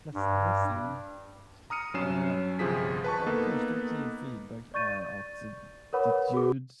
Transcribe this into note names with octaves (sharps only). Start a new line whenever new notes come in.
G2
A#5 D#6 F6 C#7 D#7
G2 F#3 C#4 C7 E7
G1 C3 F3 F4 G#4 B6
B4 A5 C#6
A#3 B3 D#4 A4 B4
D5 C#6 G6 A6 D#7
A#4 B4 C#5 F#5 B5 D6
F#4 G#4 D6